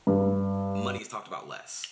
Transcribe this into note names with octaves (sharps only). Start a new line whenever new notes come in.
G2